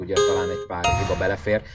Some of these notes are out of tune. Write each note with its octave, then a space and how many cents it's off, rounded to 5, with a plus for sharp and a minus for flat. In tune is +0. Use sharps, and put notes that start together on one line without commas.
G#4 -20 C5 +0
F5 +0 A#5 +0 D#6 +25